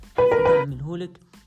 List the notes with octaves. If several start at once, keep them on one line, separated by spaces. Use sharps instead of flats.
B4
A#4
B4